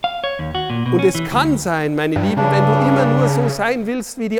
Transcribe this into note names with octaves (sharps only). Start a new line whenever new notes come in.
F5
C#5
D#2
F#4
A#2
B2
C#4
E3
D2
G2
G2 C#3 D4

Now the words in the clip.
Und es kann sein, meine Lieben, wenn du immer nur so sein willst, wie die